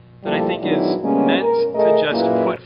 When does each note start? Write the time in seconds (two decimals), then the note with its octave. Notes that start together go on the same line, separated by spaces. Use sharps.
0.24 D2 F3 G3 A#3 E4 A4
0.62 D#3 F#3 G#3 B3 D4 E4
1.02 G3 G#3 A#3 B3 C#4
1.42 A#4
1.74 A3 G#4 A#4 D#5
2.12 F#2 A#2 A#3 E4 G#4 B4